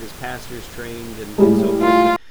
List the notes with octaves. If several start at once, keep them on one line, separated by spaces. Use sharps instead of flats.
A2 G3 G#3
F4